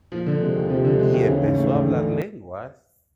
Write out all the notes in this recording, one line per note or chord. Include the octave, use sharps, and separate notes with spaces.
A#2 F3
D3
C3 G#3
D#2
C3 F3
D3
G#3
D#2
C#3 E3
G#2
A3
A1
D3 E3